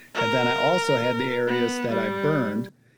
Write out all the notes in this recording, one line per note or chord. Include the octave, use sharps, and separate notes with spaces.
A#4
B3
G3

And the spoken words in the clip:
And then I also had the areas that I burned